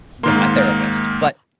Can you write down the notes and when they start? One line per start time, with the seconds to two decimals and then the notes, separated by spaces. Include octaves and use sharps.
0.23 G#2 D#3 A#3 C6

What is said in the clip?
with my therapist. But